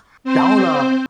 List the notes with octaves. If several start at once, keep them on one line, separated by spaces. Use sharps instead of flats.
C4 C5